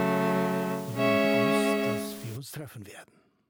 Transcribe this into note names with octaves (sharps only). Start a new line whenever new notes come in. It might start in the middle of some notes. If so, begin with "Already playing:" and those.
Already playing: C#3 F#3 A3
G#3 C#4 G#4 C#5 E5